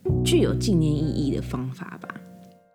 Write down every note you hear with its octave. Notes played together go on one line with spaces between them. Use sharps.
B1 F#4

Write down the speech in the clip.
具有纪念意义的方法吧。